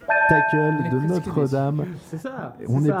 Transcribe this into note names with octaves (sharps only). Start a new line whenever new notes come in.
D5 E5 A5 G6 A6 D#7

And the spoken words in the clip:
tackle de Notre-Dame. C'est ça, On est ça.